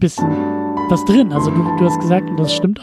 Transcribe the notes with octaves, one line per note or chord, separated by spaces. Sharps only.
G2 F#3 A3 D4 A5
B5
G2 E3 A3 E4 C6
A5
B5
A5
D5